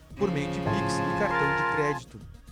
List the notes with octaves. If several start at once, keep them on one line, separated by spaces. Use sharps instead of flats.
C#3 F3
G#1 A2 F4 G#5 A5
A#4 C6 A6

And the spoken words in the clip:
por meio de Pix e cartão de crédito.